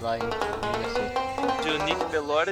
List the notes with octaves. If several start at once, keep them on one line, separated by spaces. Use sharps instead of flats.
A#3
A3
G#3
A3
G#3
A3
A#3
B3
C4
C#4
B3
C4
A#3
A3
G3
F#3
E3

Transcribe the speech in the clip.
lá em Minnesota. E o Nick Bellora,